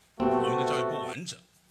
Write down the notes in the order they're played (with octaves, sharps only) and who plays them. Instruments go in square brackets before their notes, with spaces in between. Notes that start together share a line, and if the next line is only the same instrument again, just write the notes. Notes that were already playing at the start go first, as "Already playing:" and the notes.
[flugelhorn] A3 [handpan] B3 G4 [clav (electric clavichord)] C4 [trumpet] F#4